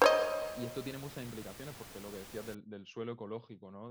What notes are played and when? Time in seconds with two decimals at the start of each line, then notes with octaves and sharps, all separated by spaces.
0.02 C5 C#5 D#5